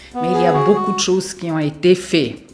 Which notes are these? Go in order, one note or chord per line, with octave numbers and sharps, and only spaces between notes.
B3
G#4
F#4
F#4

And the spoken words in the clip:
mais il y a beaucoup de choses qui ont été faites.